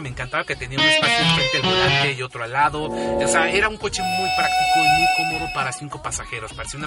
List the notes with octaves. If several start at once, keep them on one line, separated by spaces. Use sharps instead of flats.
D#4
A#3
E3
C5
F#3
C#3
A1 A#2 B3 C#4 C#5 A5
F#5 E7